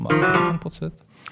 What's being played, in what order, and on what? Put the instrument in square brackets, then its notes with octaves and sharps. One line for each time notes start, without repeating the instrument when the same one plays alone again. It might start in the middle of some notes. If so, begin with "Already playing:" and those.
[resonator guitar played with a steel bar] D#3 F3
E3 F#3
F3 G3